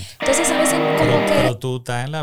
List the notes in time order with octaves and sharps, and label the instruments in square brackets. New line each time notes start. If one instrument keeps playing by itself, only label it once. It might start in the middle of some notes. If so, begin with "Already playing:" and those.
[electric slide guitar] D#4 A#4 D5
C4
D#3
G3
D#4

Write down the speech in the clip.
Entonces, a veces como que... Pero tú estás en la...